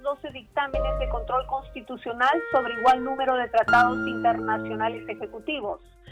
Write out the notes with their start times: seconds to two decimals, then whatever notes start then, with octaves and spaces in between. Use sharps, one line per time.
0.74 G1 C#5 D#5
2.30 A#4
3.68 A2 F6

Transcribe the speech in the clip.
12 dictámenes de control constitucional sobre igual número de tratados internacionales ejecutivos.